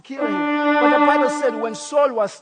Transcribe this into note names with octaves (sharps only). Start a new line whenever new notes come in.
D4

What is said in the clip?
kill him. But the Bible said when Saul was